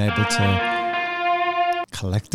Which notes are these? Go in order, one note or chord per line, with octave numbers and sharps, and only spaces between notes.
A#3
A#3
A#3
F4
F4